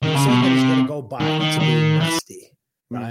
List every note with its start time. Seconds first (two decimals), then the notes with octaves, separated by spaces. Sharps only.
0.03 D#3
0.15 C#3
0.28 B2
0.42 C3
1.20 D#3
1.40 D#3
1.60 D#3
2.01 E3